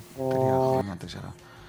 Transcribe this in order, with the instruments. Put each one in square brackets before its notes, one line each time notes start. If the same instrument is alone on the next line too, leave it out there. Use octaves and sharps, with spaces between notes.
[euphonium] C3